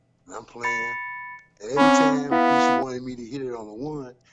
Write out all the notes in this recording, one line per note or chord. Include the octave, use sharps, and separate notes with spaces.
B5 A6 C#7
C4 C#4 B5
B3 E4 F5